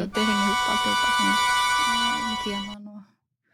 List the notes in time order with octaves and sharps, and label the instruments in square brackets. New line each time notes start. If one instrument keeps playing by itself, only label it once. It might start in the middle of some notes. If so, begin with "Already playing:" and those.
[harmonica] F#5 D6 [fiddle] B5 C#6